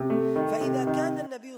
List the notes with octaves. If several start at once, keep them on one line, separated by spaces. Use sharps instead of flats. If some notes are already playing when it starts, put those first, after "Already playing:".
Already playing: C3
A3
D#3
C3
D#3